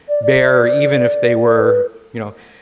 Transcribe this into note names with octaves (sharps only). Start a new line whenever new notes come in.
D5
D5
B4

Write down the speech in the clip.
bear even if they were, you know,